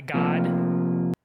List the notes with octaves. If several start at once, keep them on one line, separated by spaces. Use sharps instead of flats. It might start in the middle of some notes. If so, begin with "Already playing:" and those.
C3 F3 A#3